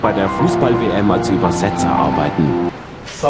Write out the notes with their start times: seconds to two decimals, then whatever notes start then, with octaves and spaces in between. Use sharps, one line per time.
0.03 C2 A#5
0.27 C6
0.39 A#2 F3 A#5
0.73 C2 C6
1.09 A#2 F3 A#3
1.44 F2 A5
1.62 G5
1.79 C3 G3 G5
1.97 A5
2.13 G2 A5
2.48 F3 C4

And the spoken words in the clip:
bei der Fußball-WM als Übersetzer arbeiten.